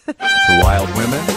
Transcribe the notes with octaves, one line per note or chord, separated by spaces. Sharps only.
G5